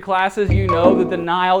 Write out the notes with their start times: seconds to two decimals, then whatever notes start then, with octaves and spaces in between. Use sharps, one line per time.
0.19 B5
0.48 D2 G#2 C#7
0.69 B4 D5 C#6
0.84 A3 B3 D#4 F#4